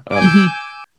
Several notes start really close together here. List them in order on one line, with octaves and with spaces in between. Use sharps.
D6 G#5 G6 E6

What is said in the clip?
Um, mm-hmm.